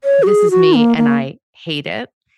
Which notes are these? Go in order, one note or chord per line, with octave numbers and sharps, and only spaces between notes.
C#5
F#4
G#4
F#4
A#3
A#3